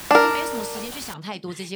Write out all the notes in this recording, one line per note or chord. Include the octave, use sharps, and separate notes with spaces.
D4 A#4